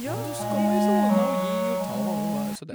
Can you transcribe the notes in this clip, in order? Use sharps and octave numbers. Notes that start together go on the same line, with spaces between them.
A#2
G#3
F#3
G#3